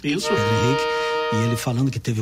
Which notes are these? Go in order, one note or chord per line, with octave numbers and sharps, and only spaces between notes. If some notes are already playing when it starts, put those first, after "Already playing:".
A#4 D#5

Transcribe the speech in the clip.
Isso. Pedro Henrique, e ele falando que teve